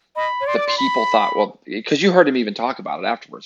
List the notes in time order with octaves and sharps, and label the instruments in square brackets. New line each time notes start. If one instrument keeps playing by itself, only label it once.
[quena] D#5 [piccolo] B5
[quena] C#5
[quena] D5 [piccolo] C6
[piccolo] D6
C6
B5